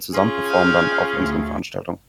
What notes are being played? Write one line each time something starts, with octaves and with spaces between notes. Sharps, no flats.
C#4 F4 G#4
F5 G5 G#5
D2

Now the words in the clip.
zusammen performen dann auf unseren Veranstaltungen.